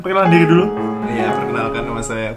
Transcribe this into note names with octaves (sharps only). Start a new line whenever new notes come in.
A3 G#4
G#2
A2
G#3
F#4
C#3 G#4
C#3
C#3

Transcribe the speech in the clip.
perkenalan diri dulu. Iya, perkenalkan nama saya